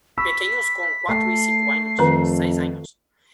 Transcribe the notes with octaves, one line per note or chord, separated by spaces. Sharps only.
B5 C#6 E6 B6
A3 C7
F2 D#3 B4